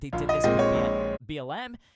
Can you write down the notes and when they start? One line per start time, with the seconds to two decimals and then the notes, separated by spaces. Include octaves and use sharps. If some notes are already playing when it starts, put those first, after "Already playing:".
0.13 A#1 F4
0.29 D#5
0.44 A#2 G#3 C4 D#5
0.59 C#5
0.75 A#1